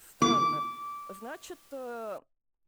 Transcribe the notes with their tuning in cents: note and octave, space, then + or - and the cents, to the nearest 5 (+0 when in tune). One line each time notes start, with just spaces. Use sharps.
D6 -15